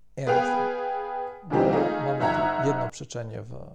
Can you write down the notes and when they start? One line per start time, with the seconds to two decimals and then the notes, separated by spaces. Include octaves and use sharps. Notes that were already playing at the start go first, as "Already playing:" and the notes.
0.27 B3 G#4 B4 F5 G5 F7
1.50 A#2 D3 E3 G3 C4 D#4
1.72 A3 D#4 F4 G#4
2.20 F#1 D#4 E5 F#5 A#5 G#6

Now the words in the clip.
anything, bo mamy tu jedno przeczenie w